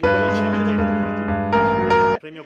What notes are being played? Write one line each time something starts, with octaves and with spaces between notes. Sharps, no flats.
G2 B4
G#3
G#3
G2
G#3
G2
A1 A#4
F#3
A#4